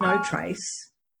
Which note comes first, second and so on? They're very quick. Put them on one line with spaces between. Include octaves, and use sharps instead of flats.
C#6 F6 G#5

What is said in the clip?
no trace.